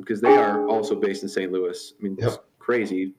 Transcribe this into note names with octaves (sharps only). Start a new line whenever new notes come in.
D4 G#4 G5 C#6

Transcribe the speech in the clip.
because they are also based in St. Louis. I mean, yep. it's crazy.